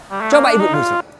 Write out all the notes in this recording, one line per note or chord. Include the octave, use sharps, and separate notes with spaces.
G3
A3
A#3
D4
D#4
F4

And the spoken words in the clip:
Coba ibu besok.